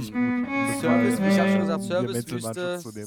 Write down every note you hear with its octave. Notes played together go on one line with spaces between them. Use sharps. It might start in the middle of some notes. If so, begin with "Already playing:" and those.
B3
C#4
B3
G3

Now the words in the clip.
nicht gut. Um das Service, mal, ich habe schon äh, gesagt, um Servicewüste.